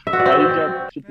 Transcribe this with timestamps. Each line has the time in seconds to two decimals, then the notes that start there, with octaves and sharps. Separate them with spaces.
0.07 E5
0.13 F#4
0.19 D5
0.26 C4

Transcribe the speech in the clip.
Aí já, tipo.